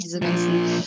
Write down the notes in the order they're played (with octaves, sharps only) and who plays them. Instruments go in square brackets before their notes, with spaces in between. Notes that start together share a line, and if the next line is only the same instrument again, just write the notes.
[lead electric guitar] A#2 F3